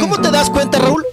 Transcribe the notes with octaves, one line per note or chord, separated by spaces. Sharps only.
A#2 F#3 A3 D#6
A5
C#3 E3 G3 A#3